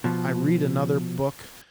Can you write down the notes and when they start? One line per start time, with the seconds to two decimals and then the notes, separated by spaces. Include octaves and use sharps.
0.04 B2 F3